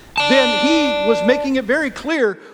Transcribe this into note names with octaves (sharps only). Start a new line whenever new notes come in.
D5 A5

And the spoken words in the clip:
then he was making it very clear